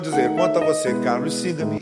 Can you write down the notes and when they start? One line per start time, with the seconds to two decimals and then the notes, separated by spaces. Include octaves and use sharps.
0.12 D#3 A3 D#4 F#5
0.37 E5
0.61 D#5
0.86 B2 G#3 B3 E4 B4
1.60 A2 G#3 D#4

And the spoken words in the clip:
dizer, quanto a você, Carlos, siga-me,